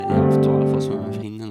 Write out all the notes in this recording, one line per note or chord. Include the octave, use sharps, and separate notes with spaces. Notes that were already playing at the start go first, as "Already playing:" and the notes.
Already playing: G4
G2 D3 A3 C4
A2 E3 G3